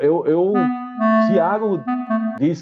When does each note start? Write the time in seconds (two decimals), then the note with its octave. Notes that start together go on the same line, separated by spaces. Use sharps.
0.53 B3
0.98 A3
1.87 B3
2.09 A3